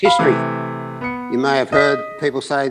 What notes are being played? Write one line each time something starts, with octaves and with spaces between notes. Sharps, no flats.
F5 B5
C3 E3 A3
B3 C#7
D#5 B6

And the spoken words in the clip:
history. You may have heard people say